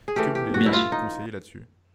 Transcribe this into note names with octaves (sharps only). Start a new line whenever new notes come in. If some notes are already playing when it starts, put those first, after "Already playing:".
G#4
E3 A3 C#4 G4
G4
F#4
E4
F4
D#4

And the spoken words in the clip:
Est-ce que vous les, conseillez là-dessus?